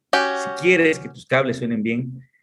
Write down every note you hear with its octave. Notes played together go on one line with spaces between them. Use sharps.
C#4 F#4 G4